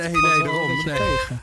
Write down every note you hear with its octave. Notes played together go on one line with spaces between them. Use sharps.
D#6
B5
C5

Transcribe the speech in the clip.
Nee, nee, daarom. Nee. tegen.